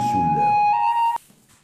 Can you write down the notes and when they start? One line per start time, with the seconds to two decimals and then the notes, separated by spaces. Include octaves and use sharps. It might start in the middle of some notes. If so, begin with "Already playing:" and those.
Already playing: G#5
0.37 G#5
0.73 A#5